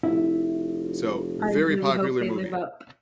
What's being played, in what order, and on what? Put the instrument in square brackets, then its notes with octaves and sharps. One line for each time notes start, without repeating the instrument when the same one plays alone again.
[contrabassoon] F1 [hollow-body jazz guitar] E4 E5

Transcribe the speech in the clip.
So very really popular movie.